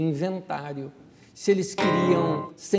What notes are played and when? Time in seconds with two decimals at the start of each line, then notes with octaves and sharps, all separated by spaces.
1.78 G#2 C#3 G3 C5 A#5 B5